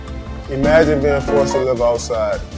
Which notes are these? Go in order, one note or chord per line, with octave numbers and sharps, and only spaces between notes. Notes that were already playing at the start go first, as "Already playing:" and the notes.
D1 B3 C#4 D#4
F#5 F6
A3 C#4 F4
C#5 A#5